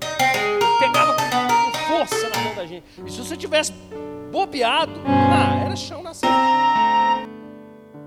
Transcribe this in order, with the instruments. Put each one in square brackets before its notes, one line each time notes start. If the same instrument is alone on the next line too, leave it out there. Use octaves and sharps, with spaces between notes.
[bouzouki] D#4
C4
G#3
A#4
D#5
A4
B3
A#4
D#4
A4
A#2
[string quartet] G2 B2 C#4 C5
[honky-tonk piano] C4 [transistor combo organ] A#5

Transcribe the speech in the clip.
Ele pegava com, com força na mão da gente. E se você tivesse bobeado, ah, era chão na certa.